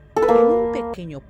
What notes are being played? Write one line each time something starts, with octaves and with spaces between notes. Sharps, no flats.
A4
B4
A#3